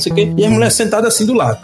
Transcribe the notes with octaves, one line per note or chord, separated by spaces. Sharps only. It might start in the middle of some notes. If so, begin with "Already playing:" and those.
E3
A#2